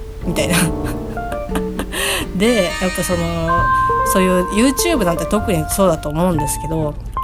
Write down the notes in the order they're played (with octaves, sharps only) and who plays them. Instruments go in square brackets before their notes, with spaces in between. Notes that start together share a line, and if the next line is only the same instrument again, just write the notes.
[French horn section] D#2 G#2 D3 D#3 F#3 A3
[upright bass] F#3 D#4
[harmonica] D5
D#4
[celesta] C6 G6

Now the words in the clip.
みたいな。でやっぱその そういう YouTube なんて特にそうだと思うんですけど